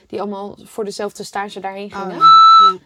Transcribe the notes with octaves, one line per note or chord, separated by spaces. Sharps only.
E6